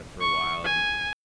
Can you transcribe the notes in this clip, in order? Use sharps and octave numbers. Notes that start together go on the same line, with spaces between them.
C#6
G#5